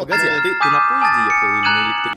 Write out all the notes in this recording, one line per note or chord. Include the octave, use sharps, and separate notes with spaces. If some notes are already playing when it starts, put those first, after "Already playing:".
A#5 F6 G#6 A6 C7 E7
F6
G#5 D6 D#6 G6 B6 D#7
G#5 A5 D#6 A6
C#7
A#5 F#6 G#6 D#7 E7 F#7